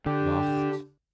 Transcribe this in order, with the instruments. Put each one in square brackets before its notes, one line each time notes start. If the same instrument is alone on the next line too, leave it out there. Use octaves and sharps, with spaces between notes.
[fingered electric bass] D3 [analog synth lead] G4